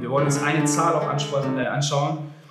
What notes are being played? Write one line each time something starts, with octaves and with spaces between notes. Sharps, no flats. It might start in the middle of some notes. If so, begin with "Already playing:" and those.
Already playing: E3
D3 G#3
C#3
D3
D4
G#3
C3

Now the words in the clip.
Wir wollen uns eine Zahl auch äh, anschauen,